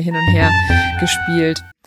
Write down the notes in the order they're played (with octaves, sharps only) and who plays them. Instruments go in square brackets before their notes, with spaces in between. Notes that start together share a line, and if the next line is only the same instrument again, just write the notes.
[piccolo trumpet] A#5
[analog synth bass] G2
[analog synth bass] F#2 [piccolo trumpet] A5
[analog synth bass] F2 [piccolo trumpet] G5
[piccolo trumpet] F#5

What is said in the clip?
hin und her gespielt